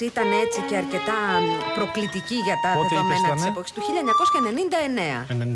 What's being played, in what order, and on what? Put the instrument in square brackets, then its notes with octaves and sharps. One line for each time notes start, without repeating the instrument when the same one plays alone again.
[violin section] A#4
C#4
G#4
A4
E4
A#6
[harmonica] A#5
G#4
D6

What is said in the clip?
Ήταν έτσι και αρκετά μ, προκλητική για τα Πότε δεδομένα είπες της ήτανε; εποχής του 1999.